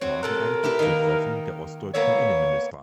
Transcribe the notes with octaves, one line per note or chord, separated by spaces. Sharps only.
C4 F#4 C#5
C3 A4 A#4 F#5
E4 G4 B4
D#3 A#3
A#3 B3 C#5 E5